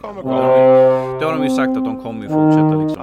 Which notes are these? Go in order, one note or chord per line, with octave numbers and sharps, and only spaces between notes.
C3
C4
D#3